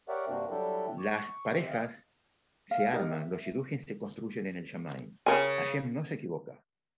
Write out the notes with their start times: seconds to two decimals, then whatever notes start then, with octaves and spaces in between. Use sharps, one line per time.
0.09 G4 A#4 C#5 D5 E5 F#5
0.29 G2 C3 A#3 C4 D4 F#4
0.51 F#3 G3 D4 E4 G4 A4
0.98 C#6 D6
1.50 B2 C4 G4 E5
1.71 D#5 F5 F6
2.71 F5
2.92 D#4 G4 A#4 D#5
3.13 E5
5.26 C#3 A#4 G#5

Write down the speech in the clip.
Las parejas se arman, los shidujin se construyen en el Shamaim. Hashem no se equivoca.